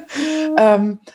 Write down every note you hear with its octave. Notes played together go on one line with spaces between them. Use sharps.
D#4